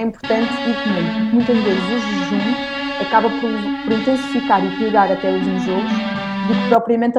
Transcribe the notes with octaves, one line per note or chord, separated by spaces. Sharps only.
C#4
B3
C#4
A3
A3
B3
C#4
B3
C#4
C#4
B3
A3
G3
G3
B3